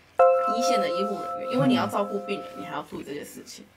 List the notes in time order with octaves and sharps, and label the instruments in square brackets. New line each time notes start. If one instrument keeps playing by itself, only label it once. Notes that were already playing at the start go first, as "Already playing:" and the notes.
[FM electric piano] C5 F5 E6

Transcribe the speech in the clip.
一线的医护人员，因为你要照顾病人，你还要处理这些事情。